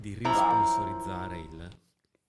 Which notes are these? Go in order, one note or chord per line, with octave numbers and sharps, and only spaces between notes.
F#2 F3 E4 C5 A#5